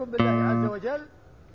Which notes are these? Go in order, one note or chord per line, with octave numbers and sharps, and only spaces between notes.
A#2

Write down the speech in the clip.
بالله عز وجل.